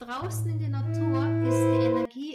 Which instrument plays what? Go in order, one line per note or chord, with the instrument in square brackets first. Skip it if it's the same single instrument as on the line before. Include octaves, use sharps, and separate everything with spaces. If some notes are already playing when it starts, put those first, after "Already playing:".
[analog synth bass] A2
[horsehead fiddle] E4
[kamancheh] B4 C5